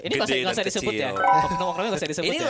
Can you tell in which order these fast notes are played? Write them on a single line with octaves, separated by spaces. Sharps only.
E6 C#5 G5 B5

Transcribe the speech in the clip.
Ini gede nggak usah dan disebut ya. kecil. Oknum-oknumnya nggak usah disebut ini ya.